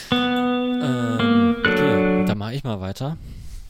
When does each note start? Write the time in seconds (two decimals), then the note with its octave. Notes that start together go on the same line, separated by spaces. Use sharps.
0.12 B3
1.20 A#3
1.65 F#3 D4 A4 F#6